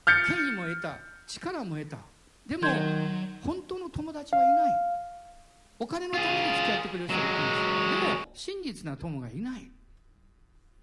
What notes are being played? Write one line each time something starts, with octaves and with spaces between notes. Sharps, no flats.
F6 G6 A6 C#7
D#3 F#3 C6 G6 G#6
F5
F4 G#4
F#3 G#3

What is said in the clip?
権威も得た力も得た。でも本当の友達はいない。お金のために付き合ってくれる人はいるかもしれない。でも真実な友がいない。